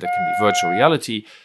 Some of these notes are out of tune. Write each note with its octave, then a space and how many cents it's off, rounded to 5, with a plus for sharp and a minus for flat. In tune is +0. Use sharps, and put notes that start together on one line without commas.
F5 +45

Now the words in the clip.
that can be virtual reality,